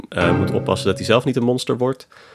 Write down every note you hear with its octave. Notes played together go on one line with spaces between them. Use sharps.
G2 C3 D#3 F3 A4 C#5 G5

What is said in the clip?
uh, moet oppassen dat hij zelf niet een monster wordt.